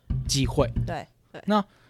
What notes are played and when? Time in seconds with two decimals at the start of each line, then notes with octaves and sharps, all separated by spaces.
0.10 C3
0.26 G#2
0.43 A#2
0.59 A#2
0.76 A#2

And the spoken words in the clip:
机会。对对，那。